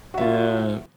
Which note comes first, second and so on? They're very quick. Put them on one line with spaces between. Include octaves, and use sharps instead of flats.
F#4 E5 F4